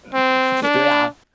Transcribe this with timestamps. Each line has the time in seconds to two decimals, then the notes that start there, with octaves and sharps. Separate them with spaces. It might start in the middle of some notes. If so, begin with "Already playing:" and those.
0.14 C4
0.63 D4